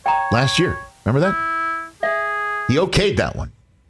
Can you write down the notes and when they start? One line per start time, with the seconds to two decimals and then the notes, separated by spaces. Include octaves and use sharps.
0.06 C#5 G5 A#5
1.24 E4
2.03 G#4 E5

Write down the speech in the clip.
last year. Remember that? He okayed that one.